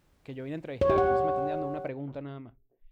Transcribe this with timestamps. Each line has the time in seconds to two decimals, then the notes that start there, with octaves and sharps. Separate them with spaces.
0.81 C#5
0.90 G4
0.98 F#5